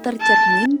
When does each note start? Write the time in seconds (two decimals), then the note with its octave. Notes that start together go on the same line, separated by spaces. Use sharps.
0.22 A5